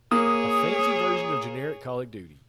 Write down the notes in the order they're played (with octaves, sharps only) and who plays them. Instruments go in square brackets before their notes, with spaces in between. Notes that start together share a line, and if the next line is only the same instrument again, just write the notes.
[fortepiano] A#3 [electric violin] G#4 C#5 [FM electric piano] D#6